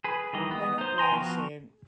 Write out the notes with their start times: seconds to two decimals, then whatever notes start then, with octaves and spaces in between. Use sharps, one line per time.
0.04 G#4 B4
0.33 D#3 E3 G3 D#5
0.51 B3 D#6
0.78 D#4 C5
0.98 G5 G#5 A#5 C6
1.11 F3 B3 F#4 F5 C#6